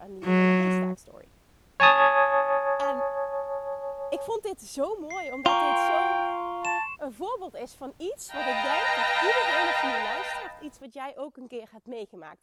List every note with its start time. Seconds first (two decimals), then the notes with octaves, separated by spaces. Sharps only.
0.24 F#3
1.80 C#5 G#5 A5 D#6
5.11 C7
5.46 F4 F5 G5 A#5 C6 C#6
6.65 A5 E7
8.34 B4 D#5 F5 G5 A5 A#5